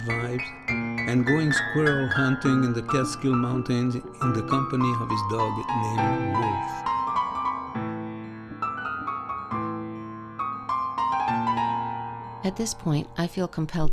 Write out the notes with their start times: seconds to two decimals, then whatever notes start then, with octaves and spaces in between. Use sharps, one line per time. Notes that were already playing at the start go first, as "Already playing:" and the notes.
Already playing: A6
0.10 B6 C#7
0.39 C#7 D#7
0.68 A#2 C7 D7
0.98 B6 C#7
1.27 A6 B6
1.51 A6
1.56 G#6 A#6
1.86 F#6 G#6
2.11 G#6
2.15 F6 G6
2.45 A#2 D#6 F6
2.89 D6 E6
3.33 D6 E6
4.21 C3 E3 D6 E6
4.51 C#6 D#6
4.80 C6 D6
5.10 A#5 C6
5.39 A5 B5
5.69 G#5 A#5
5.98 C3 E3 G5 A5
6.34 B5
6.42 G#5 A#5
6.86 A#5 C6
7.07 D6
7.16 B5 C#6
7.35 D6
7.45 B5 C#6
7.75 A2 E3
8.62 D6 E6
8.77 F#6
8.85 D#6 F6
9.07 C#6 D#6
9.29 C#6 D#6
9.51 A2 E3 C6 D6
10.39 C#6 D#6
10.69 C6 D6
10.98 A#5 C6
11.12 G5
11.20 G#5
11.28 A#2 G5 A5
11.47 B5
11.57 G#5 A#5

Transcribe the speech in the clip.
vibes and going squirrel hunting in the Catskill Mountains in the company of his dog named Wolf. At this point, I feel compelled